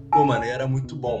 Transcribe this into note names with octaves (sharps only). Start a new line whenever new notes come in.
G#5